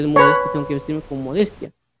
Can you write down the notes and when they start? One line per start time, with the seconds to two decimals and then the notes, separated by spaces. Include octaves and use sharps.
0.16 B4 C#5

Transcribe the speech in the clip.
es modesto, tengo que vestirme con modestia.